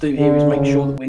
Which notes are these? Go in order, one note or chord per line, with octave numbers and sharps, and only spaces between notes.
D3
C#3